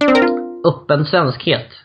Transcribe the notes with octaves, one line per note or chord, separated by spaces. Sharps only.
D4
C4
A#4
F4